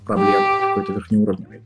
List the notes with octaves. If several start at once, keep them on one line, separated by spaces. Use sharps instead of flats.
G4